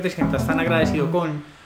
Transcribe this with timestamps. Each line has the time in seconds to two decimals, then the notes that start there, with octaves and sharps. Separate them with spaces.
0.21 G#1 E3 G#3 C#4
0.36 E2 B2 A3
0.49 F#1 C4 C#4
0.66 B2 A3
0.82 E2 A2 G3 B3
0.98 E3